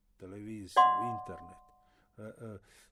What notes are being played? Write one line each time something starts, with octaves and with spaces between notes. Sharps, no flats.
D5 D#5 F#5 C6 D6